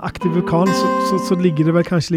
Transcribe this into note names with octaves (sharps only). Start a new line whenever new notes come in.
G3 A#3 B4
C4 C5